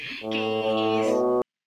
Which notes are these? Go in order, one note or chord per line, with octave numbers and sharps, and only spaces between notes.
A2
A2
B2